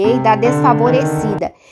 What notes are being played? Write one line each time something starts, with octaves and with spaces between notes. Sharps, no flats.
C3
D3
D#3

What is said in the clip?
da desfavorecida,